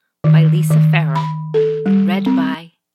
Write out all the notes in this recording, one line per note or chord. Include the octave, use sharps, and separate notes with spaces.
D#3
D#3
B5
A4
G3
C4